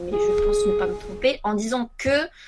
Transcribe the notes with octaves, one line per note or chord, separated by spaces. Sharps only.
G#4